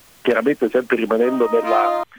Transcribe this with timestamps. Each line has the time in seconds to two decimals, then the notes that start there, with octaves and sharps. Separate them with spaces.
1.23 D#4 D#5
1.63 F4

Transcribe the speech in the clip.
chiaramente sempre rimanendo nella,